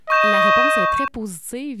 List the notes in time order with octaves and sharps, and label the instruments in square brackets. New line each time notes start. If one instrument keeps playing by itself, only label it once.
[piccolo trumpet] D#5 [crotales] C#6 G6 E7